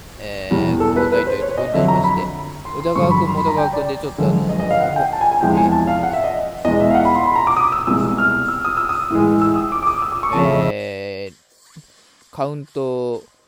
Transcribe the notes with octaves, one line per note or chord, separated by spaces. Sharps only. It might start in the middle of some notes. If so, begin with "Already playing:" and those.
E2 B2 G3
A4
B4
B4
C5
C#5
D#5
F2 D3 F#3 E5
A#5
B5
C6
C6
G2 D3 F#3 C#6
B5
C6
B5
A#5
G5
D5
F#2 D3 F3 G#3
D#5
D#5
F5
F#5
G5
A5
G#5
G#5
E2 C3 F3 G#3 G5
G#5
A5
F5
F#5
E5
D#5
E2 B2 G#3 D#5
E5
F5
F#5
B5
C6
B5
A#5
D6
D#6
E6
C2 B2 G#3 E6
F6
E6
D#6
E6
D#6
A2 E3 G#3
E6
D#6
D6
D6
D#6
E6
D6
C#6
F2 C#3 F3 A5
E5
D#5